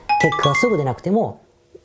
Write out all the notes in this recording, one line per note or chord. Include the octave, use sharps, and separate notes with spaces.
G#5
B6
D6
C#6
C7